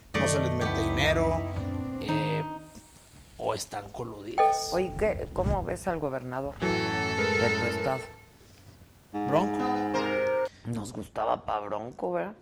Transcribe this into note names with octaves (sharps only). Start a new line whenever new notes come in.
F#2 D#3 F#3 A3 D5 D#5
C#2 F3 B3 D#4 E4 G4
D2 A#2 C4 D4
D#3 D#4
A4 D#5 G5
F#2 A2 E3 F#3 A4
G#3 A#4 B4
G#2
B3
C3 A#4 C5